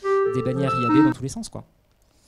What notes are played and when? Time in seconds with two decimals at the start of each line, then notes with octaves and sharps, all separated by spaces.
0.04 G4
0.25 A4
0.53 F3
0.67 E6
0.89 D#4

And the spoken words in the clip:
des bannières IAB dans tous les sens, quoi.